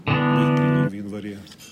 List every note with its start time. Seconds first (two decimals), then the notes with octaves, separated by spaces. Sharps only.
0.08 D3 E3 B3 D4